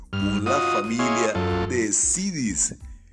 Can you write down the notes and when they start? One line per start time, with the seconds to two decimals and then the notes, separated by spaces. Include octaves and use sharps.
0.13 G2 F6
0.46 F4 F#4 D#5 D#6
0.99 E4 G#4 C#5 D#5 F5 C6
1.35 F#2 F4 A4